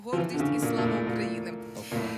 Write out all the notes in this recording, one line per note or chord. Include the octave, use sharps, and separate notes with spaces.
F3
E3
D3
C#3
A#2
A#2
A2
A#2
A#2
A2